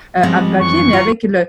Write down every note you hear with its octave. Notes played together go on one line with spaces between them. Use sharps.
F3 G3 G#3 C4 C#4
F#2 E3 C#6
F4 F#4 F#5 A#5